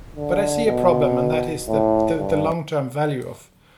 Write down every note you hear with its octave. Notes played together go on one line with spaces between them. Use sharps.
D3
B2
A2
G2